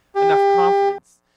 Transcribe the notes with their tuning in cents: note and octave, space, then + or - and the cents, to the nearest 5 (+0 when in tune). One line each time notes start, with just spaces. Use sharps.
G4 +25